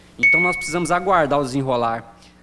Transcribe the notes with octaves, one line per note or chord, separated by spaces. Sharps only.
C#7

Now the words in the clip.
Então, nós precisamos aguardar o desenrolar